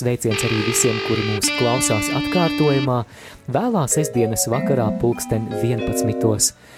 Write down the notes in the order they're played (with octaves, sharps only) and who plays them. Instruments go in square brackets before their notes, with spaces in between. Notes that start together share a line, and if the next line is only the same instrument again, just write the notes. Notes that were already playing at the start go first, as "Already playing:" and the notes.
[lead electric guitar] G4 A4
D4 D5
[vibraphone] G#4 A#4 C5 D#5
C#5 F#5
F#3 G#3 A3 B3 C5 E5
B3 G5
F4 G#4 C5 D#5 G5
C4 F#4 A#4 D5 D#5 F5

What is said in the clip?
sveiciens arī visiem, kuri mūs klausās atkārtojumā, vēlā sestdienas vakarā pulksten 11.